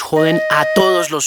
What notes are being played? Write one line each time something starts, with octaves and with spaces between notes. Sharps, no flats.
D#5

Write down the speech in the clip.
joden a todos los